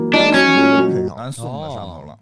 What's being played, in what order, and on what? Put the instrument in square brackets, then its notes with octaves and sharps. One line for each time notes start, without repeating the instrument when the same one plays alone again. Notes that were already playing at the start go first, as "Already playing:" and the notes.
Already playing: [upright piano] E3 F#3 A#3
[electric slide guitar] D4 [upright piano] D#4
[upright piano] F#3 [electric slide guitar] C#4
[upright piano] A#2
F#3